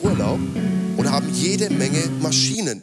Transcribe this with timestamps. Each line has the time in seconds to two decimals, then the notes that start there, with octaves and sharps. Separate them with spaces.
0.04 F#2 C3 D#3 E3
0.56 F#3 A3
0.98 B2 F#3
1.70 C#3 F#3 C#4
1.93 C3